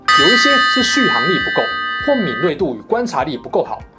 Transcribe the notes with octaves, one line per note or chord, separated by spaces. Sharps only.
D#6 G6 A6 B6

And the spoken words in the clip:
有一些是续航力不够。或敏锐度与观察力不够好，